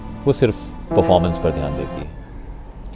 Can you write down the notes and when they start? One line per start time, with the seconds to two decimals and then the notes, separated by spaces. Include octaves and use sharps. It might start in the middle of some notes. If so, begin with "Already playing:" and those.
Already playing: A2 F3 B3 D4
0.90 E3 F3 C4 F4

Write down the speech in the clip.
वो सिर्फ़ परफॉर्मेंस पर ध्यान देती है।